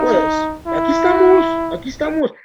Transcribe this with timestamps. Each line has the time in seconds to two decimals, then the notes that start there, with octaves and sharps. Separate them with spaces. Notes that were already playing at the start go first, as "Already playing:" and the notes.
Already playing: D#4
0.67 E4